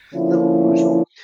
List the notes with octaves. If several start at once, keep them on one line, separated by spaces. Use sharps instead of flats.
D3 F3 A#3 C#4 E4